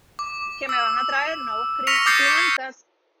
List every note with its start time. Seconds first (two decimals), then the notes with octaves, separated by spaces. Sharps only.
0.19 D6
0.69 E6
1.87 C#6 F6 A#6 B6 C#7 F7
2.06 D6 D#6 G6 A6 C7 C#7